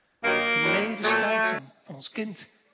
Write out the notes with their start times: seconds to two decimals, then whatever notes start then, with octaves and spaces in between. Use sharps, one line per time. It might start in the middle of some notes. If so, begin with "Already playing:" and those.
0.23 G2 D#3 F#3 A#3
0.63 G2 D#3 F#3
1.03 A#2 F#3 A3
1.43 F#3